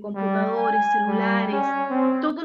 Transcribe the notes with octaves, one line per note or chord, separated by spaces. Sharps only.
G3
G#5
G3
C#4
C4